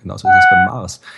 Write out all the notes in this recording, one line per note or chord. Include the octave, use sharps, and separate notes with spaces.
F#5